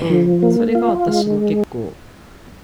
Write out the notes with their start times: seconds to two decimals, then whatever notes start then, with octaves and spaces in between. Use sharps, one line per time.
0.10 F3
0.43 A#3
0.75 F4
1.08 G#3